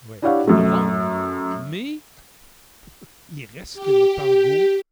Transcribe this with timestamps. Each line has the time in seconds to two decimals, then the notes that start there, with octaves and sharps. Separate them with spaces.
0.22 D4 E4 G4 C#5 F5 F#5
0.47 F#2 A3
3.74 G4